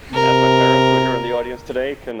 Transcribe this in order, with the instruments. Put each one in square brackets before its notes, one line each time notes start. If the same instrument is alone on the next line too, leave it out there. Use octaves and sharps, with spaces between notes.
[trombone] C3 [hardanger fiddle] A#4